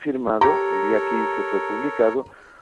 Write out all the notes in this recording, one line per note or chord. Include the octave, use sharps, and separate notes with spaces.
G4 A4 A#4 C#5 A#5